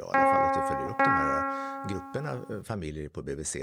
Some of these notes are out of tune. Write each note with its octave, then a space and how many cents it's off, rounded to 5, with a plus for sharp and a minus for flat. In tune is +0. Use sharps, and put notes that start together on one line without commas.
C#4 -45
C#4 -30